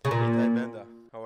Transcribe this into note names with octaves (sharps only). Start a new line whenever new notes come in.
C#3
A#2